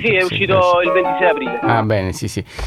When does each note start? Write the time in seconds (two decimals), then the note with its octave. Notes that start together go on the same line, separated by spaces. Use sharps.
0.85 G#4 A#4 C#5 D#5
1.04 C#4 F#5 A5
1.22 A4
1.46 A#4 D5 G#5
1.62 C#4 E4 G4 A5